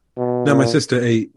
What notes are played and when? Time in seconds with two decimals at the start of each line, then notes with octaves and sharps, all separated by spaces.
0.17 B2
0.46 A#2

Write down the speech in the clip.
No, my sister ate.